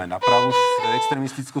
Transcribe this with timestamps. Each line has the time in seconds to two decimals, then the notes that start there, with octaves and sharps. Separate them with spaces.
0.22 B4
0.51 B4
0.80 A4